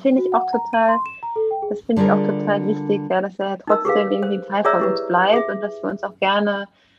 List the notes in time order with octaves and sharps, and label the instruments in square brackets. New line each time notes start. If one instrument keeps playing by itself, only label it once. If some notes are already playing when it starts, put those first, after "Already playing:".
[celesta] F#4
F#5
A#5
D#7
C6
E7
A#5
A4
G5
G#4
[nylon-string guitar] D3 G3 F4 G#4 A#4
[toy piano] D#4 A#4 E6
G4 G#4 B4 F5
C5
G#4 C#5 D5 E5 A#5 E6
E4 G4 B4
G#4 E5